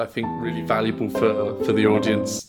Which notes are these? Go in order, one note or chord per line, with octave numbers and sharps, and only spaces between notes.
E2 A5
E3
G3
C4
G2 C5
G3
C4 A4
A4
G2 A4
C5
A2 C5